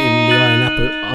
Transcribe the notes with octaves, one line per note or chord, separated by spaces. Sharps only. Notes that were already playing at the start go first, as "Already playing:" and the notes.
Already playing: D#4
F#6 A6 D#7 F#7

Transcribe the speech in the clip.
even the Iron Apple, I